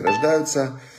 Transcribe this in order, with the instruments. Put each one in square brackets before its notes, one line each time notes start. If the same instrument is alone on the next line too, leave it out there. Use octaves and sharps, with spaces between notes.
[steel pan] A5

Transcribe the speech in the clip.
рождаются,